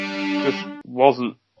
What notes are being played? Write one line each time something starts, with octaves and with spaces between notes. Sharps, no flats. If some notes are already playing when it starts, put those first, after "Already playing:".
Already playing: G3 D4